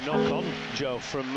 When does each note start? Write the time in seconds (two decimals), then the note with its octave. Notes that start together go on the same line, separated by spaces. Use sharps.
0.11 D#3 A3 C4 G#4 B4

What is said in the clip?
knock on, Joe, from